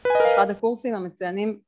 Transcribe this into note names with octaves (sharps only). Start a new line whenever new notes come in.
A#4 B4 D#5 F5 G#5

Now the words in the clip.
אחד הקורסים המצוינים